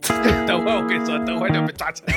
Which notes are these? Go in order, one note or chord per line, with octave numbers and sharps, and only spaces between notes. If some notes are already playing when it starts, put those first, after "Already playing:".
A#3 E4 G#4
D#3 A#3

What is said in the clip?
等会儿我跟你说，等会儿就要被抓起来。